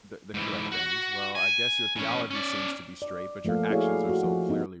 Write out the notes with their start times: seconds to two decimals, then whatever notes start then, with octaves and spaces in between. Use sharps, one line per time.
0.34 G#2 E3
0.72 F#4 F#5
1.35 G#5
1.96 A2 C#4
2.31 C#4 D5
3.02 D5
3.45 F3 A3 A#3 A4 F5
3.70 E4 F#4 G#4 C#5 D5 F5
4.09 F#4
4.24 F3
4.49 B3 D#4